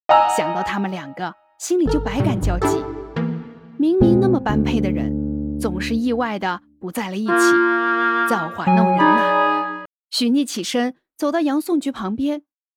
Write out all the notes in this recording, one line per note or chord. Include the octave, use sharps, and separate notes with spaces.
D#5 F#5 G#5 A#5 E6
G#1 A4 A#4
G#2 B2 F#3 G3
G#1 G2
D4 E4 G4 A4
E3 A#3 B3
B2 G#3 C4
D2
A#3 F4
F#3 G#5
D#4 G#4 D5 B5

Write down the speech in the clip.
想到他们两个，心里就百感交集。明明那么般配的人，总是意外的不在了一起，造化弄人呐！许妮起身走到杨颂菊旁边，